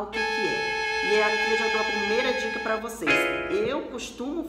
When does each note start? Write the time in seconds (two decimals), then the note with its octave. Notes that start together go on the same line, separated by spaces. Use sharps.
0.13 A4 G#5
3.07 E4 F4 G#4 B4 C#5 D#5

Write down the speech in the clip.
o que, que é. E é aqui eu já dou a primeira dica para vocês. Eu costumo